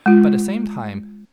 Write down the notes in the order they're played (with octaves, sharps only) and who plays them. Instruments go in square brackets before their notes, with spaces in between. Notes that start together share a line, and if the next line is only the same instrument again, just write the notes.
[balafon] G#3 F4